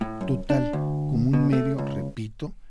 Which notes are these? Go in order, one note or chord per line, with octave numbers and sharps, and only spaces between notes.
A2
F#2
D4
D2
B2
A3
C#2